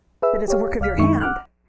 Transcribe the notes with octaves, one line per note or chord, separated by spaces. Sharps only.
G#4 B4 E5 E6
G4 C#5 F5
C2 D5 F5 F6 B6
F#2 D#3 G#3 D#4 E5 C#6
F#5 D6 F6 F#6